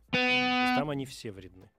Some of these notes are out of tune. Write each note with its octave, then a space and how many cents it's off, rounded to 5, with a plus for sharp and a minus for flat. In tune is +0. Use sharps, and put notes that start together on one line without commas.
B3 +25